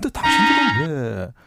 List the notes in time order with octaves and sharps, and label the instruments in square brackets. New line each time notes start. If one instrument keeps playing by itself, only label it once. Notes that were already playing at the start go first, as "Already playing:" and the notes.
[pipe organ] C#4 D#4 [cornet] A#5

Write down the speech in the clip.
근데 당신들은 왜